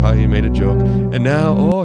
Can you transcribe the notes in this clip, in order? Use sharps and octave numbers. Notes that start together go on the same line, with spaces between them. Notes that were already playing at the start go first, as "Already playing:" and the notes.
Already playing: B1 B2
G3
G3